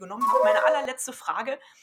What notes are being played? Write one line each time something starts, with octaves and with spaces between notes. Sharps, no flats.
C#6
B5
C5
D#5